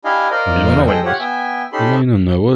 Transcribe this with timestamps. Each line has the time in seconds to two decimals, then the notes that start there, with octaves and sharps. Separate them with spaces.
0.05 D4 E4 G4 D#5 F5 G#5
0.31 A#4 C5 D5 D#5 F5
0.86 G#4 A4 C5 D#5 G5
1.05 F4 G4 C#5 F#5
1.19 B3 E5 G5 G#5
1.72 C#4 D#4 G4 A4 B5 C6